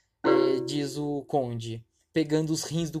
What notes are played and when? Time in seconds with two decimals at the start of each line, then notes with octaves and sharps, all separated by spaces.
0.24 C#4 E4 F#4 G4 B4 D5